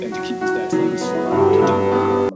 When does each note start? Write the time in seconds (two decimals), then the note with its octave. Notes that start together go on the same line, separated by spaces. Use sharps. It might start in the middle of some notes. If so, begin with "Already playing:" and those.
Already playing: F#3
0.12 F#4
0.41 F#4
0.72 F#3
1.01 B3
1.15 E4
1.26 F#4
1.32 G2
1.39 G4
1.50 A4
1.61 G2 B4
1.91 B3 G4